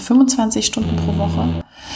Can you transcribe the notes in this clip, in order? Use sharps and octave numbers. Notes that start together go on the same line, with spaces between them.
F2 E3